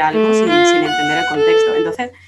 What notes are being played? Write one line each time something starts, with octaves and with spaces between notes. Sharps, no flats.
A3
F4
F#5
A4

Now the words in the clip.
algo sin, entender el contexto. Entonces,